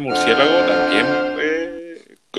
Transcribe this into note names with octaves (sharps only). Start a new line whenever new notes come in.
F2 D4 C5 F#5 F6